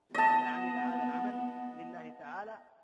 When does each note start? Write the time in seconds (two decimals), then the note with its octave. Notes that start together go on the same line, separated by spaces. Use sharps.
0.15 B3 D#5 A5